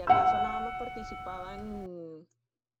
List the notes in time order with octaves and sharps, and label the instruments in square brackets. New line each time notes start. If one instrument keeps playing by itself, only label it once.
[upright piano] F#5 E6